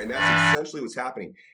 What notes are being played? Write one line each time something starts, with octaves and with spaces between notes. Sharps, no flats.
G2 E3 D5